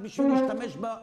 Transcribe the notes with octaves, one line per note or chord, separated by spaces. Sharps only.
C#4
C4